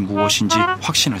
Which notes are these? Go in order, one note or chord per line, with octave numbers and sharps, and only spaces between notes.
D#4
E4
F4
F#4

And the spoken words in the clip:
무엇인지 확신할